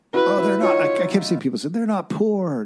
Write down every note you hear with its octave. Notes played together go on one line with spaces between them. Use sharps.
E4 F#4 B4
E4 F#4
D#4 F4 C#5